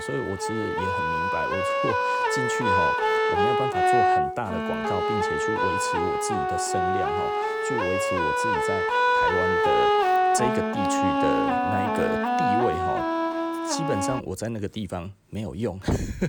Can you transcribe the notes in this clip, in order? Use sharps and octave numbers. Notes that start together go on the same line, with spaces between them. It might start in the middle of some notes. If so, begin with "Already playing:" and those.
Already playing: A4
A4
B4
C#5
B4
A4
B4
A4
G#4
F#4
A3
G#4
A4
B4
G#4
F#4
F#4
G#4
A4
C#5
B4
A4
B4
A4
G#4
F#4
A3
C#4
B3
A3
B3
F#4
E4
E4
C#4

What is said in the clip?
所以我其实也很明白，我做 进去哈，我没有办法做很大的广告，并且去维持我自己的声量哈，去维持我自己在台湾的这个地区的那一个地位哈。基本上我在那个地方没有用，